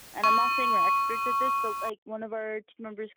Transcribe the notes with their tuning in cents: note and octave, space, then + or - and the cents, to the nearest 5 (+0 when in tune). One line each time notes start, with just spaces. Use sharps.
C#6 +0 E6 +45